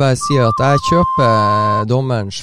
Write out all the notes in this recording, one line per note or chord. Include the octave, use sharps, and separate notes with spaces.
D6
C6
D6
C6
D6
C6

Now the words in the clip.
bare si at jeg kjøper dommerens